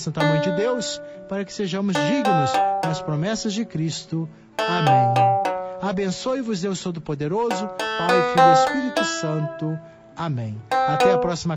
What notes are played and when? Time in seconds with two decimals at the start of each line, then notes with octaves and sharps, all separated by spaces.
0.20 D4
1.95 D4
2.25 C4
2.54 G3
2.83 F#3
4.59 A3
4.87 G3
5.16 G3
5.45 F#3
7.51 F#3
7.79 A3
8.09 B3
8.37 C4
8.67 D4
8.97 E4
10.71 C4
11.00 B3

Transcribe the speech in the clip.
Santa Mãe de Deus, para que sejamos dignos das promessas de Cristo. Amém. Abençoe-vos Deus Todo-Poderoso, Pai, Filho e Espírito Santo. Amém. Até a próxima